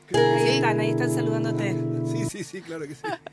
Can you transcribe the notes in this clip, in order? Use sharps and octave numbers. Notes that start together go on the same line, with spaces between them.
B2 D3 E4 G#4 A#4